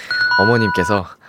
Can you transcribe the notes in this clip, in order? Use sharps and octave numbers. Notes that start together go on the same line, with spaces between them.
F#6
F#6
B5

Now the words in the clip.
어머님께서